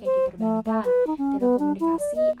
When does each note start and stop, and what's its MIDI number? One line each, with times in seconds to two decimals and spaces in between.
0.06 0.26 72
0.39 0.60 57
0.66 0.80 57
0.85 1.07 71
1.07 1.14 63
1.18 1.37 61
1.41 1.56 59
1.59 1.72 62
1.80 1.98 64
1.99 2.13 74
2.16 2.30 75